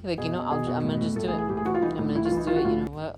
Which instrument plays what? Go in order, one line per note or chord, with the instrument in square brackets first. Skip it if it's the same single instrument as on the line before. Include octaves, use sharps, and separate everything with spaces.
[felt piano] B2 G#4
B2
B2 G#4
B2
A2
A2
A2 A4
G#4
E3
G#4
A2 G4
G#4
E3 F#4
F4
E3 D#4
A2 D#4
A2 E4
F4
E3
D#4
E3 F4
F#4
A2 F4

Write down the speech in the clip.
Like, you know, I'll just, I'm gonna just do it. I'm gonna just do it. You know what?